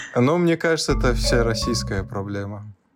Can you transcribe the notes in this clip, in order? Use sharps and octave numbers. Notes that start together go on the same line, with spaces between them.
F#1 A#2 A3
G#3 C#5 D5
B1 G3 C#6
C3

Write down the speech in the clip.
Ну, мне кажется, это вся российская проблема.